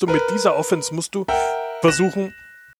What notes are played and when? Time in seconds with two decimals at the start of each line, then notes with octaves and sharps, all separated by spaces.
0.08 A#4 B4
1.28 A#4 E5 F#5 G5
1.88 F#6 A#6 E7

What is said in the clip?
du mit dieser Offense musst du versuchen,